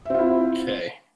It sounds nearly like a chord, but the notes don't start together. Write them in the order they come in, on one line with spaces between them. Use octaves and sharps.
E5 C4 F4 E4